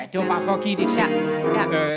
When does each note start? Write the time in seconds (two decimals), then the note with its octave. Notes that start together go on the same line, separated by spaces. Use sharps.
0.17 G#2 C4 F#4 G#4 C#5
0.78 G2 D#3 A#3 E4 G#4 F5 B5
1.43 F2 E4 G#4 B4 D6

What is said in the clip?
ja, det var bare for at give et eksempel. Ja,